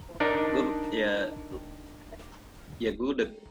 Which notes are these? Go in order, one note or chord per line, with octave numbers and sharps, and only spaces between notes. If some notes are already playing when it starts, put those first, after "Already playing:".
D4 D#4 A#4 D5